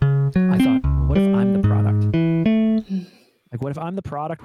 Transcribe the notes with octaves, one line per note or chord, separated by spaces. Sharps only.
C#3
F#3
C4
C#2
G3
G#2
E3
A3